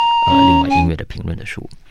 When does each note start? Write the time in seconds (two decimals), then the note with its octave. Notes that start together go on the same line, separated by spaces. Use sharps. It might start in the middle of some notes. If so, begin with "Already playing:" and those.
Already playing: A#5
0.27 C#4
0.70 G#5